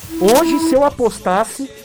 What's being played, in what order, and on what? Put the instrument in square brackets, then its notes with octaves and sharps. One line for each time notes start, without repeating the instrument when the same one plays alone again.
[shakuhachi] E4